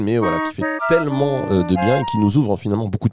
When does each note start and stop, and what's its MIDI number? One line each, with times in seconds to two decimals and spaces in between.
0.20 0.46 63
0.20 0.46 85
0.59 0.78 63
0.59 0.78 73
0.80 1.01 76
0.80 1.01 82
0.80 1.01 86
0.80 1.01 89
1.08 1.70 62
1.75 2.00 72
1.75 2.00 77
1.75 2.00 80
2.01 2.27 82